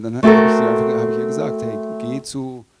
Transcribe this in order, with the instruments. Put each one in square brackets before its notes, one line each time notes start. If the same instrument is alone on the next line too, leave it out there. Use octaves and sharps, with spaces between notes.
[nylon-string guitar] A3 C4 F#4 A4 A#4